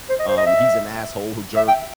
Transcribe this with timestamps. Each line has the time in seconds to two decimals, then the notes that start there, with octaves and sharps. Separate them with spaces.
0.09 C5
0.19 D#5
0.28 C5
0.37 D#5
0.46 E5
1.56 E5
1.68 G5